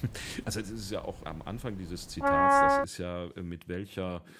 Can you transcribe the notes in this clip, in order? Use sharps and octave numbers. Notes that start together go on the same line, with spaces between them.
C#4